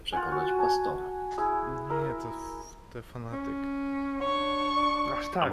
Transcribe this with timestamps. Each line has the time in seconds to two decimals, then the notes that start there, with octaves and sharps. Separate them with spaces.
0.13 F4 F#5 G#5
0.32 F#4
0.59 G#5 A5
1.38 E4 G#4
1.90 E4 A#4 E5
3.32 C#4
4.21 D4 C#5 C#6
4.76 D5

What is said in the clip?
przekonać pastora. Nie, to, to fanatyk. Aż A tak.